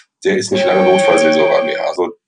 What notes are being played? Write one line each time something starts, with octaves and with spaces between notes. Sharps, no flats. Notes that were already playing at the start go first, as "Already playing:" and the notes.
C#5 G5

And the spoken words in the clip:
der ist nicht lange Notfallseelsorger mehr. Also